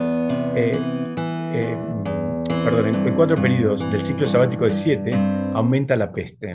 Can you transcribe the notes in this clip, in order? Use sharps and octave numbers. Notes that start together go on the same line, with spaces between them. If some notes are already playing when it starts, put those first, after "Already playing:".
Already playing: E2 B3
C3
E3
E3
E2
E2
E3 C4
G2
G2
E3
G2
G2
G2 C4